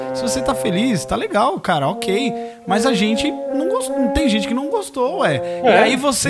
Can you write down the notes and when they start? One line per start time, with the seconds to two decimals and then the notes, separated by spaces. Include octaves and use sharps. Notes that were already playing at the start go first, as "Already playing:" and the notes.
Already playing: C3
1.86 A#3
2.66 A#3
3.06 C#4
3.47 C4
3.88 C#4
4.28 C#4
5.08 F3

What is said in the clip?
Se você tá feliz, tá legal, cara, ok. Mas a gente não gostou. Tem gente que não gostou, ué. e É, aí você.